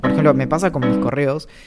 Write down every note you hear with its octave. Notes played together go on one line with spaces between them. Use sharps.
G3 C4 D#4 B4 D5
G3 C4 D#4 B4 D5